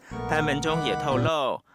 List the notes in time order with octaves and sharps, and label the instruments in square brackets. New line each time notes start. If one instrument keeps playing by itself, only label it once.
[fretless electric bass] A#1 A3 [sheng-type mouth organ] B3 A#4 C#6
[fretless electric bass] C#2 D#3 [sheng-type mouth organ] F#5 B5 D6
[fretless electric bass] G1 [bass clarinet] A#2 [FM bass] B3 [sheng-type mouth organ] B4 D#6 G6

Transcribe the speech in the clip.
潘文忠也透露。